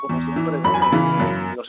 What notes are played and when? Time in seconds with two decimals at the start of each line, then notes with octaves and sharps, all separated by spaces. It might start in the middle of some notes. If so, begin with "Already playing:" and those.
Already playing: C#6
0.09 E2
0.36 E3
0.64 F#2 B5
0.74 G#5
0.82 B5
0.92 C#3 E3
1.20 F#2